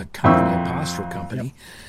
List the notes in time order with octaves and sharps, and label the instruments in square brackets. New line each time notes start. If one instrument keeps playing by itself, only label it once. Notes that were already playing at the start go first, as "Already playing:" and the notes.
[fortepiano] F2 A#2 C4 E4 C#6 E6